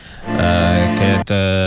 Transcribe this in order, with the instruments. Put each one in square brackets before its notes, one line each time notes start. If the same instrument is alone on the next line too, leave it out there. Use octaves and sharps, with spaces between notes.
[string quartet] A2 F3 A3 D4 F4